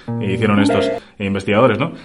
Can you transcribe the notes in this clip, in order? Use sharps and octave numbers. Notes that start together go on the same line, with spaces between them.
A#2
C#4 D4
A#4 C5 E5 F5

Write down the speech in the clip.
eh, hicieron estos investigadores, ¿no?